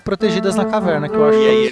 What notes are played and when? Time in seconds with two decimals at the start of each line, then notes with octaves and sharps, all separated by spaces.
0.20 A3
0.50 A3
0.80 G3
1.10 A3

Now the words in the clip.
protegidas na caverna, que eu acho E que aí a